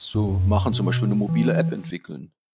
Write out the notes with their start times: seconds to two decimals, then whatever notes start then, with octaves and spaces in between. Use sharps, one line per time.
0.15 G#2
0.29 F#2
0.72 B2
1.29 E3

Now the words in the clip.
zu machen, zum Beispiel eine mobile App entwickeln